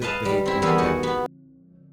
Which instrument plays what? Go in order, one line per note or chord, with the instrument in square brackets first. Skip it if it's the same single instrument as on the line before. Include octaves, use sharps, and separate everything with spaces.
[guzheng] B4 D#5 F5 A5
G3
C4 E4
E2 G3 B3 G#4 A#4 B5
D#4 F#4
B3